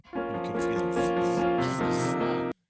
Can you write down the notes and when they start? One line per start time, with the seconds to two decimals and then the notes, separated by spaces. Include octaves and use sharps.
0.13 A#3 C#4 F4
0.34 F3
0.55 A#3 C#4 F4
0.76 F3
0.96 A#3 C#4 F4
1.16 F3
1.37 A#3 C#4 F4
1.58 C3
1.79 F3 A#3 D#4
1.99 C3
2.20 F3 A#3 D#4